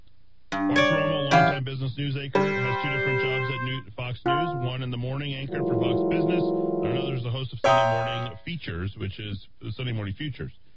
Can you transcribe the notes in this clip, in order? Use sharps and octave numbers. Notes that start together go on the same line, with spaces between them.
G2
C#5 D5
F#2 E3 G4 F5
G3 C5
F4
E3 F#3 G#3 E4 F4 A#4
C#5 E5 G5 A#5 C6 D#6